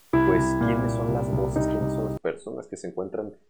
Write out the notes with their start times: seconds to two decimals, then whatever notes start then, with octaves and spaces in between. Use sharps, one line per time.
0.13 C2 E4
0.37 C2
0.61 A#2
0.84 A#2
1.08 C2
1.32 C2
1.56 C2 D#4
1.80 C2